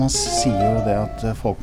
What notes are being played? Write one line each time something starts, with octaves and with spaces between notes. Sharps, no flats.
G#4
F4
D5
F4
E5